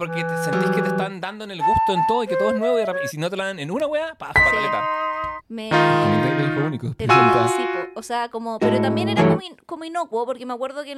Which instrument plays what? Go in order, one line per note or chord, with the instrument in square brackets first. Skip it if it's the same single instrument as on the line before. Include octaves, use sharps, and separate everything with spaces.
[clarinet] E3
[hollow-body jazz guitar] F#3 G3
[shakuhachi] A5
A5
C5
E5
C#5
[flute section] D#4 C6 [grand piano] B6
[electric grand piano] D#3 D#4 F4
F4 F#4 G#5 E6 D#7
[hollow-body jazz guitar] A2 G#3 F#4
G2 E3 F#3 A3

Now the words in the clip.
porque te sentís que te están dando en el gusto en todo y que todo es nuevo y, si no te lo dan en una wea, paf, pataleta. Me... El comité de los hijos únicos presenta. sí, po. o sea, como, pero también era como, in- como inocuo, porque me acuerdo que en